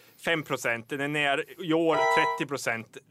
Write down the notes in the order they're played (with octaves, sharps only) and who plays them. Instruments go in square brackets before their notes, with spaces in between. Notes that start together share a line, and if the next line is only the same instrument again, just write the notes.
[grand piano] A#4 E5 G5 [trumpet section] B5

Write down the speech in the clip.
5 procent. Den är ner i år 30 procent.